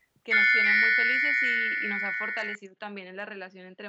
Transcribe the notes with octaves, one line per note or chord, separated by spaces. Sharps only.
F6 F#6 A6 C7 C#7
A#6 B6 C#7 D7